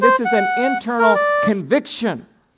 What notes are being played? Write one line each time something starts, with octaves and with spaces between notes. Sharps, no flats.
C5
F#5
A#4
D5